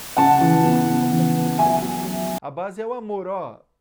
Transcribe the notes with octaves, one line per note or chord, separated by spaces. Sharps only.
C#3 F#5 A5
E3
B3
C#3
E3
B3
F#3 E5 G#5
F#3
F#3